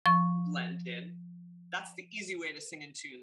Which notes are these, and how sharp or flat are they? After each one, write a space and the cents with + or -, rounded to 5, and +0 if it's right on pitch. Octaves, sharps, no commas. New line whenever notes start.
F3 +0 C#6 +0